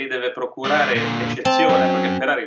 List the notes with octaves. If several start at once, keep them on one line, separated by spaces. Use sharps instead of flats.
G#3 D5
A#2 D3
C4 A5
F#3 C#4